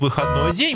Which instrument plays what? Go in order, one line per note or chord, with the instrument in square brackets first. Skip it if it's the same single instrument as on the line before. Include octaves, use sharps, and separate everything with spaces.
[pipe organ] D#2 B4 D#5